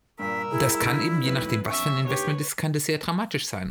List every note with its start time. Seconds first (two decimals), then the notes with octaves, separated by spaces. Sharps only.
0.19 G2 A#2 A#4 E6 B6
0.51 G3 G#3 E4 G#4
0.85 A#1 D3 F6
1.24 B1 F2 B3 B4
1.67 C#4 E5 C#6
2.07 D#2 D4 G4 B4 C#5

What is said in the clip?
das kann eben, je nachdem, was für ein Investment ist, kann das sehr dramatisch sein.